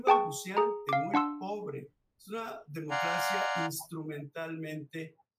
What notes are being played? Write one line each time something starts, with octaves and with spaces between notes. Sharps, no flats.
G#4 G5 A5 C#6
G#4 A#5
F5 D6
D4 F#5 C6 E6
D5 F5 F#5 G#5 A#5 C6